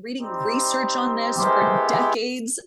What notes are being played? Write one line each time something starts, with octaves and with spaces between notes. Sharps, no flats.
G3 C4 D#4 G4
G#3 B3 E4 G4 A#4 C5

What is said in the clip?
reading research on this for decades.